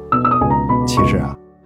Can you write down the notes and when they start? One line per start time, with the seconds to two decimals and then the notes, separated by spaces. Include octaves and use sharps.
0.12 B2 E6
0.25 E6
0.31 D#6
0.41 C#2 G#5
0.50 A#5
0.69 B2 B5
0.97 C#2 C#6